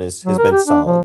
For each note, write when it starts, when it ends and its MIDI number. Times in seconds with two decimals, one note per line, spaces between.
0.25 0.37 54
0.38 0.48 70
0.51 0.61 67
0.67 0.80 62
0.85 1.00 53